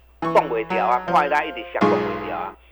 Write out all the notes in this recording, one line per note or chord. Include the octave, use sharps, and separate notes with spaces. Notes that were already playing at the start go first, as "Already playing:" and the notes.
E3 C#6
F#3
F3
B1 G#2 G#3 F4 G#4 C#6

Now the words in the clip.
动尾掉啊，快单一直想动尾掉啊，